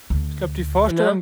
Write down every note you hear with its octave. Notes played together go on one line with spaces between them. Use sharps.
D2